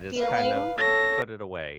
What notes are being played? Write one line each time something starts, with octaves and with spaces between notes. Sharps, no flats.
B4 F5
A4 C#5 A#6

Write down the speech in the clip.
just feeling. kind of put it away.